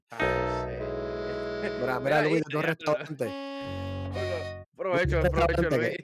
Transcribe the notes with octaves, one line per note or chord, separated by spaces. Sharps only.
B1 D#4 A#4 E5 A5
G#3 E4
C#4
F#1
F#4 D#5
C#2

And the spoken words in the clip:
Ay, señor. Eh. Mira, mira, Luis, dos restaurantes. Provecho, provecho, Luis.